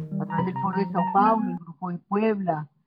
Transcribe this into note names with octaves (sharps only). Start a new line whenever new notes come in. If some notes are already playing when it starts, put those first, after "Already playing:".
Already playing: D#3
G3
A#5
C3 B5
A#5
F3
A#5
F#3
A#5
A5
B3
G#5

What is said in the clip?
a través del Foro de Sao Paulo, el Grupo de Puebla,